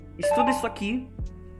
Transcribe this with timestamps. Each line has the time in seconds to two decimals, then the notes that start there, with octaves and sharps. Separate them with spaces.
0.23 D5
0.31 A5
0.39 G#5
0.47 C6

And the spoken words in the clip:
estuda isso aqui,